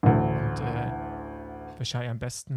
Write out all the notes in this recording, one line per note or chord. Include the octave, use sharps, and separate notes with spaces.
A1 D2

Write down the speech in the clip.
Und äh, wahrscheinlich am besten,